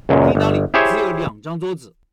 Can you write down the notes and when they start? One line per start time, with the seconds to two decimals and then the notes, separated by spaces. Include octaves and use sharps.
0.09 C#2 F#2 A#2
0.35 G1
0.74 E4 G4 G#4 C5 C#5 E5